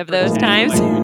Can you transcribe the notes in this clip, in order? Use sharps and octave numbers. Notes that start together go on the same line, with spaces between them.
A2 F3 A#3 D#4 G#4
A2 F3 A#3 D#4 G#4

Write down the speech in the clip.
of those times. Like we